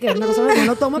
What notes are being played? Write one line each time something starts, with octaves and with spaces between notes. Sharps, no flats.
A#4
G#4
A4